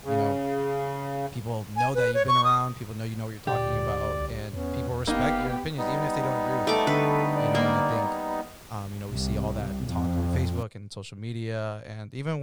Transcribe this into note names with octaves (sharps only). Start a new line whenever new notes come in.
C#3
G#5
B4
C#5
C#6
D#6
D2 A#2 G4 D5
C2
E2 B3 C#4
F#1 A#3 B3 D#4 G4 F5
G3 B3 D#4
A3 A4 D6
D3 B4
D5
A#3
C2
F2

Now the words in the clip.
You know, people know that you've been around. People know you know what you're talking about, and people respect your opinions, even if they don't agree with it. You know, and I think. Um, you know, we see all that talk on Facebook and social media, and even